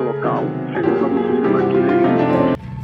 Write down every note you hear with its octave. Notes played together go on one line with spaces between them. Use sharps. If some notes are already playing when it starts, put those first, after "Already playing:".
Already playing: C#3 A3 G#4 A#4
C3 D#3 F#3 B3
G#4
A#2 F#3 A#3 G4
G4
G#4
G4
C3 E3 G3 G4
F#4
F4
F4
C3 F3 A3 D#4
D4
C4
C#4